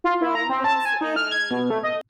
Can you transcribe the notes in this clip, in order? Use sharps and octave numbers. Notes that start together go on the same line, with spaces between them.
F4
E4
A#5
C4
A5
G#5
D#4
F6
G#6
B2
A3
D#5